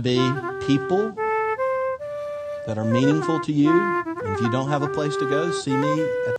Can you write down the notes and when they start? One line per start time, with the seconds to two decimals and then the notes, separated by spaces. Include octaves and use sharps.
0.13 F4
0.34 G4
0.41 F4
0.48 G4
1.16 A4
1.57 C5
1.99 D5
2.81 D5
2.91 C5
3.01 B4
3.11 G4
3.21 F4
3.63 F4
4.04 E4
4.14 F4
4.19 B4
4.25 A4
4.34 G4
4.44 F4
4.65 F4
4.78 F4
4.85 G4
5.68 A4
5.82 C5
5.96 B4